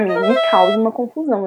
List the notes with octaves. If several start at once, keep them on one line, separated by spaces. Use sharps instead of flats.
D#5
A#4
E5
C5
E5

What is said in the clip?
mim, me causa uma confusão,